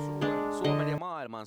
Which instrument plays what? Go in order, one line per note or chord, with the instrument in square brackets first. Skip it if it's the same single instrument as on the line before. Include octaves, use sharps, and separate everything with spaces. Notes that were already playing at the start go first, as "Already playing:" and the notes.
Already playing: [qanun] D3 A#4
G#3 D4
D3 D#5